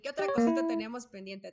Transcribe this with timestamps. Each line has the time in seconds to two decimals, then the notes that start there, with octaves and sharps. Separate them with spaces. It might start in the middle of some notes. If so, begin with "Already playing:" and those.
0.19 G4
0.28 C#5
0.38 A#3
0.47 E4